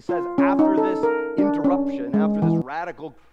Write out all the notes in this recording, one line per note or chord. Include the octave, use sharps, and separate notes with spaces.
F4
C#4
D#4
A4
A#4
D4
C#4
G#3
E3